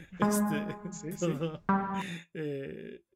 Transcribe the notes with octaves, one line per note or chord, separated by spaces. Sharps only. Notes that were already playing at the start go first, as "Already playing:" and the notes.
G#3
G3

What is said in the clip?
Este, Sí, sí. eh,